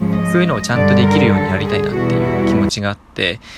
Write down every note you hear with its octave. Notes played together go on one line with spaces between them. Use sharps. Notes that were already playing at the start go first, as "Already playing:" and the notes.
Already playing: G#2 F3 G#3 C#4
D#5
G2 D3 G3 D5
A#4
A4
G#4
E2 B2 G3 B3 E4 F#4
F#4